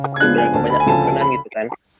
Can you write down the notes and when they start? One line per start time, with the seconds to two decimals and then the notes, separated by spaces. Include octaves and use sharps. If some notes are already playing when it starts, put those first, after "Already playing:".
Already playing: C#3
0.16 G#6
0.20 F3 G#3 B3 D4 F#6
0.38 G#5
0.53 D2 A5
0.70 B5
0.80 G#5
0.86 C#3 F3 A3 A5
1.03 A5
1.20 B5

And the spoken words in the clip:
Berapa banyak himpunan gitu kan?